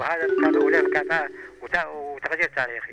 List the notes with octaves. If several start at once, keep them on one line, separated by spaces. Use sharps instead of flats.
G4
F#4
D4
E4
A4
G4
F#4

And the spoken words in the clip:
وهذا مكافاه وله مكافأة وت- وتغيير تاريخي.